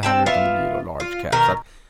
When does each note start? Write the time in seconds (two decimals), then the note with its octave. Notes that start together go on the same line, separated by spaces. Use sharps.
0.03 C4 G5 A5
0.26 B3 F4 E5 F5
1.00 F4
1.32 B2 D#3 A#4